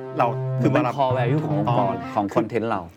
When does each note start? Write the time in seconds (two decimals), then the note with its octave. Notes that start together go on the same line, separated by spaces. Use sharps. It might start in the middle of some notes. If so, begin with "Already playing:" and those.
Already playing: C3
1.10 A#2
1.18 C3
1.27 D3
1.34 D#3
1.50 D3
1.66 C3
1.78 C4
1.83 A#3
2.04 C4